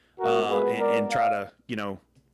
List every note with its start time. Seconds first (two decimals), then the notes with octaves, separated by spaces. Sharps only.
0.20 A#2 G#3 B3 F#4 A#4
0.50 G#4 B4
0.79 A#4 D5
1.08 D5 F5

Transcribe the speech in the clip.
uh, and, and try to, you know,